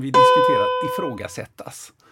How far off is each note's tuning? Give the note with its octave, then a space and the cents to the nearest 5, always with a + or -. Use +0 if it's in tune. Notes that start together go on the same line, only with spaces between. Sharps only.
B4 +35